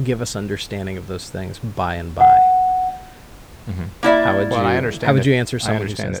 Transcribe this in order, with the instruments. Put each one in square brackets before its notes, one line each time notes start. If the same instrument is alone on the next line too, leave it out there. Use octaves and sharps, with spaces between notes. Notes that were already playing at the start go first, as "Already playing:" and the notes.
[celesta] F#5
[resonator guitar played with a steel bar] A#3 E4 D5 E5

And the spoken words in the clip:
give us understanding of those things by and by. Mm-hmm. How would well, you? I understand how would you answer someone who says that.